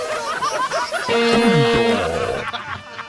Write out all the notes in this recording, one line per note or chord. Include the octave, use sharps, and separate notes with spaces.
A#3 A#4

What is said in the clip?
Punto.